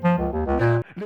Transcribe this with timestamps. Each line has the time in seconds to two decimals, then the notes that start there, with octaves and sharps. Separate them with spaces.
0.04 F3
0.18 C#2
0.33 D#2
0.46 C#2
0.60 A#2